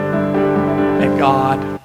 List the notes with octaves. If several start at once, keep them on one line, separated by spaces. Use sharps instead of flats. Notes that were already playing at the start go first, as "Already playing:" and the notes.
Already playing: G2 D3 G3 D4 C5
G2 E4
D3 G3 G4
G2 G4
E4
D3 G3 D4
G4
G2 C5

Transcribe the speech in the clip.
And God,